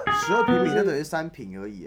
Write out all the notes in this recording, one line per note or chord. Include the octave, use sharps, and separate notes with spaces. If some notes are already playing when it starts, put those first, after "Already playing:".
G#4
A#4
B3
F#5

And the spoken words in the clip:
十二平米那等于三平而已。